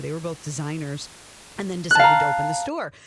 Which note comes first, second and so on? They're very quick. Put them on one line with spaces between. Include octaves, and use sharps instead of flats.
F#6 A5 F5 A#5